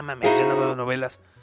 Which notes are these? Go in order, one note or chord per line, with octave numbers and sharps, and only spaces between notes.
D#4 E4 F#4 G#4 C5 F5